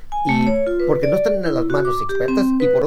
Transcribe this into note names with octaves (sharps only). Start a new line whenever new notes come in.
G#5
A3
C#5
F4
B4
D5
E4
F#4
D6
G4
C4
B4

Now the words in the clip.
y porque no están en las manos expertas, y por